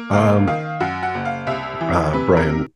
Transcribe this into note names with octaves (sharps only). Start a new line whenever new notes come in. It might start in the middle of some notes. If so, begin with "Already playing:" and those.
Already playing: A#3
F#1 F5
D#3 F5
F#2 F#5
F#5
F#1
F5
C2 E5
E3
C3 B4
A#4